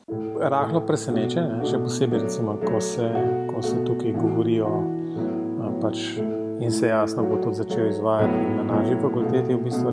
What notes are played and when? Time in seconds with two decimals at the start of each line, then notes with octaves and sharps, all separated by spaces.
0.08 A2 A3 E4
0.59 A2 A3 E4
1.10 B2 A3 D4 F#4
1.60 B2 A3 D4 F#4
2.11 F#3 A3 D4
2.61 F#3 A3 D4
3.12 B2 A3 F#4
3.64 B2 A3 F#4
4.14 E3 D4 F#4
4.65 E3 D4 F#4
5.16 A2 F#3 B3 E4
5.66 A2 F#3 B3 E4
6.16 A2 A3 E4
6.67 A2 A3 E4
7.18 F#3 A3 F#4
7.70 F#3 A3 F#4
8.19 A2 F#3 B3 E4
8.70 A2 F#3 B3 E4
9.20 B2 A3 F#4
9.71 B2 A3 F#4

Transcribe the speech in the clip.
rahlo presenečenje, še posebej, recimo, ko, se, ko se tukaj govorijo pač, in se jasno bo tudi začel izvajati na naši fakulteti, v bistvu